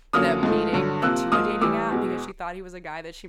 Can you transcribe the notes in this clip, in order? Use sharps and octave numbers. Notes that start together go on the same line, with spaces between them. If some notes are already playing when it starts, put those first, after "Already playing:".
F#2 D3 F#3 A#3 D#6 F6
G#2 F3 A3
G2 D3 F#3
C3 F3 A#3 E6 F#6
G#2 F3 A#3 D#6 F6
A2 E3 G3 D6 E6
E2 B2 G#3